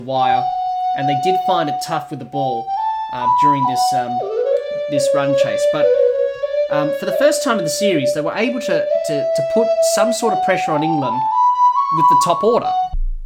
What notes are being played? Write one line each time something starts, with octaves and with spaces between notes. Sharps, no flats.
G5
F#5
G5
G5
A5
B5
F#5
F#5
G4
A4
B4
C#5
D5
C#5
D5
B4
C#5
B4
C#5
D5
C#5
E5
D5
D5
D5
E5
F#5
G5
A5
G5
B5
A5
B5
B5
B5
C#6
B5
C#6
F#5